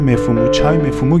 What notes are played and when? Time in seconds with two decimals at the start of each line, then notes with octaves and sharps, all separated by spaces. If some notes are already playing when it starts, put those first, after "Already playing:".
Already playing: D3
0.14 D3 B4
0.36 D3 C5
0.59 A3
0.80 D3